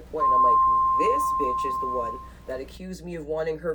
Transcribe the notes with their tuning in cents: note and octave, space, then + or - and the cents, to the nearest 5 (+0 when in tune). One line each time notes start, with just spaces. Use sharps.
C6 +10